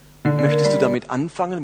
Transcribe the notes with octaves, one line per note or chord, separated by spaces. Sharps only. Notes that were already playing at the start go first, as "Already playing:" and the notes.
D3 D5
D5
A#3
A#4
G3 D5